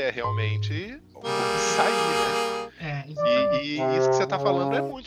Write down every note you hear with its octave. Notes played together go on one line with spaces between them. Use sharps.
G#2
G3 A#3 G#4
D5
C3
C#3